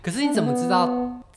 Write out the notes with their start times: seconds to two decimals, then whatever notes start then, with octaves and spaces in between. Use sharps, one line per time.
0.23 D4
0.35 A3
0.46 B3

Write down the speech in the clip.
可是你怎么知道？